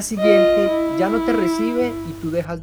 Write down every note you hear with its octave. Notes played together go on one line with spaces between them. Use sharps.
F4 D#5
E4